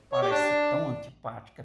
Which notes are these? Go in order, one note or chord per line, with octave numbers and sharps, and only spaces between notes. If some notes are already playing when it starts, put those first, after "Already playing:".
C#5
G4
D4